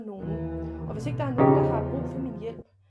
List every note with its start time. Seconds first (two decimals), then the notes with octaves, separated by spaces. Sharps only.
0.18 D#2 E3
0.86 A1 B2 D3
1.38 E2 C#3 F3 D#4 G4